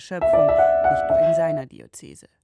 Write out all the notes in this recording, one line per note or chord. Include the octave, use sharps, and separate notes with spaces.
E5
D5
E5
F#5
F#5
E5